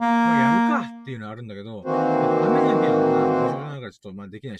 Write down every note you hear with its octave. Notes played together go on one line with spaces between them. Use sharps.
A#3
D#3 E3 A#3 C4 F#4 C5